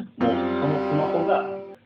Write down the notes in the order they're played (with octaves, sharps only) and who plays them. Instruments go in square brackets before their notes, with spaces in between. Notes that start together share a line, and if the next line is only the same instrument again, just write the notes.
[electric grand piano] F#2 C4 F4 [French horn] G3